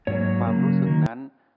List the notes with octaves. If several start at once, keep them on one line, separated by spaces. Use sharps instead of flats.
G#2 F#3 A#3 C#5
C#3 F#3 A#3
D#3 A#3